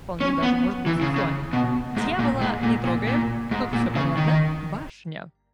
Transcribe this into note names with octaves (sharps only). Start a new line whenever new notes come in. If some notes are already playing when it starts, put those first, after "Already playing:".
C#4
B3
E3
C#3
C#3
B2
G#2
A#2
G#2
A#2
A#2
A#2
G#2
A#2
C#3
D#3